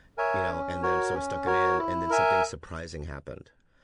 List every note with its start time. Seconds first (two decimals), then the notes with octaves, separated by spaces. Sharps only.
0.18 A#4 C#5 E5 G#5
0.50 C#4
0.83 F#4 A#4 C#5
1.14 C#4
1.46 F#4 A#4 C#5
1.78 E4
2.10 A#4 E5 G#5